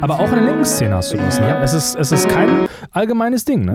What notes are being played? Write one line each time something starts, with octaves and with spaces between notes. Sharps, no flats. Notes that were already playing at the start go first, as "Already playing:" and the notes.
Already playing: D#3
B3
A3
B3
D#4
C#4
B3
C#4
B3
F#3
G#3
E3
F#3